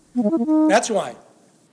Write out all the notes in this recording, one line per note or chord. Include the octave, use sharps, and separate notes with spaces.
B3
G#3
E4
A#3
D#4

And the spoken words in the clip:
That's why.